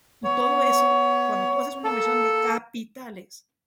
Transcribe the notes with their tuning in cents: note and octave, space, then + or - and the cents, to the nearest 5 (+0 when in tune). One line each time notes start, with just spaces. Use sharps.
B3 +0 C#5 +20
A#3 +0 A4 +0